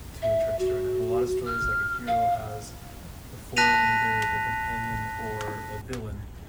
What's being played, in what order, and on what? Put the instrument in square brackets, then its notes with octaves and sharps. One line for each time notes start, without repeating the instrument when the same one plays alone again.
[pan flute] E5
F#4
F6
F5
[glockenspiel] A5 F#6 A#6 B6 D#7 F7